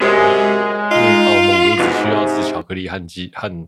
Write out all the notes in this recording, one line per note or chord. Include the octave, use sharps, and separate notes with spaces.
F#2 C3 G#3
D#4 F4
B1 G#2 B2
C3